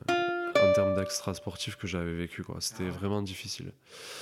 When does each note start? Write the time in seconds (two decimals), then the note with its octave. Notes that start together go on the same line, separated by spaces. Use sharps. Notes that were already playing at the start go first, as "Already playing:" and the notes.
0.08 F4
0.55 D5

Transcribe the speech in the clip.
en termes d'extra sportif que j'avais vécu. Quoi. C'était ah vraiment difficile.